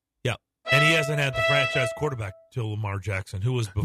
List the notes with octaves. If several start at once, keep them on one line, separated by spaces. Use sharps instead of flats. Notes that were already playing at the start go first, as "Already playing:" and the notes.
E5
E5